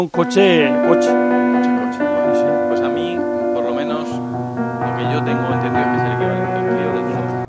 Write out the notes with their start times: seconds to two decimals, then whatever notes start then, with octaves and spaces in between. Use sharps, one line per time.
0.14 B3
0.38 B3
0.60 D4
0.83 F4
1.07 B3
1.31 B3
1.54 B3
1.77 B3
2.00 D4
2.24 F4
2.48 B3
2.71 F4
2.94 B3
3.17 D4
3.41 F4
3.63 B3
3.87 A#3
4.11 B2
4.33 B2
4.57 A#3
4.81 B2
5.04 B2
5.27 A#3
5.51 B2
5.75 B2
5.97 B2
6.21 F#3
6.44 F#3
6.67 A#3
6.91 B2
7.14 B2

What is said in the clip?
un coche. coche. un coche, coche. Bueno, Sí, sí. pues a mí, por lo menos, lo que yo tengo entendido es que es el equivalente, el Clio del pues Zoe, está,